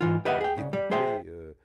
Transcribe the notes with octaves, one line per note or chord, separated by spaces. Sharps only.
G#2 E3 F4
G4 B4 D#5 E5 F#5
G#4 G5
C2 C#3
G3
G#4 C5 E5 G5